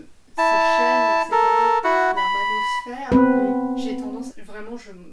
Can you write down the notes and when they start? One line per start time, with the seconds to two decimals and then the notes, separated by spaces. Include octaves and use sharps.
0.38 E4 A5
1.32 A4 A#4
1.84 E4 F#4 F#5
2.17 B5
3.12 B3 C4 B4